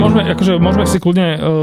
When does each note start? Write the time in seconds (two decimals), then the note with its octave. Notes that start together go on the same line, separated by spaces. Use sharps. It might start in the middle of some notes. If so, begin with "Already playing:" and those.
Already playing: E2 E3 A#3
0.56 E2 D3 G3 C4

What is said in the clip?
môžeme, akože, môžeme si kľudne uh,